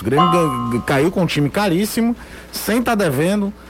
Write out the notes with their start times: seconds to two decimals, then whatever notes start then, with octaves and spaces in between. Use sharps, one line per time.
0.17 F#5 C6 C#6 D#6 E6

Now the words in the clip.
O Grêmio caiu com um time caríssimo, sem estar tá devendo,